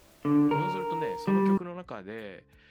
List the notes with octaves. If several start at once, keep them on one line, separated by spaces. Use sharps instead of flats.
D3
A#4
G3